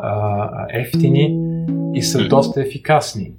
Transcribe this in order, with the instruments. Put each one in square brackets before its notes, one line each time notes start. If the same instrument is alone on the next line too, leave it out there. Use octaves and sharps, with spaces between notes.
[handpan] E3
C#4
A#3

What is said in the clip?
ефтини и са доста ефикасни.